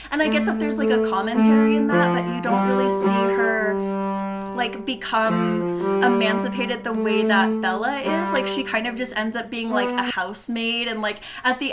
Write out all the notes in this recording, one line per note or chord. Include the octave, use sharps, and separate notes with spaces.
A3
A3
A3
F3
G3
G3
G3
F3
G3
A3
G3
B3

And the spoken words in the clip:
And I get that there's like a commentary in that, but you don't really see her like become emancipated the way that Bella is. Like she kind of just ends up being like a housemaid and like at the